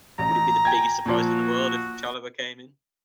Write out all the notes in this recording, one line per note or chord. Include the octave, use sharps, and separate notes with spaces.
A1 A#5
G5 G#5 G#6
A#2 F3 F#4